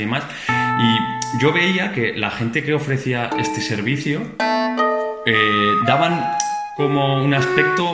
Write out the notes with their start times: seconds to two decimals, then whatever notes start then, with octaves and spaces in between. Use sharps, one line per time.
0.49 B2 A4
3.32 D#4 A4 D7
4.40 A3 B3
4.77 A4 D5 D#5 A5
5.33 D#6
5.84 F5
6.09 G#5
6.78 G4
7.35 F#4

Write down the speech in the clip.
demás. Y yo veía que la gente que ofrecía este servicio eh, daban como un aspecto